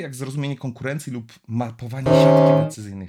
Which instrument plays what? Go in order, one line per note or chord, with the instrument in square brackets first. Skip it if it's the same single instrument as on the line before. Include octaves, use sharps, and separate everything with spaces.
[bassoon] C3 [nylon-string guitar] D#3 [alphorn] C#4